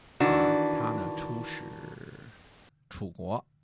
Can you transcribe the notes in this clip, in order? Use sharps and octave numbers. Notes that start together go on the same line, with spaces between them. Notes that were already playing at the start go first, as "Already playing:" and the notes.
D#3 E3 D4 F#4